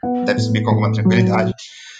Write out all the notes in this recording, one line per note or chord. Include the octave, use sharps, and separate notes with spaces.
B3 F#5
A2
A2
F#3